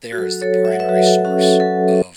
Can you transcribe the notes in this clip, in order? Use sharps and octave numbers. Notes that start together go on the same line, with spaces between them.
F#4
F#3 A4
A4 C#5
F#3
E5
F#5
B4 E5
F#3 F#4
A4
C#4 F#4
A4
F#3 A4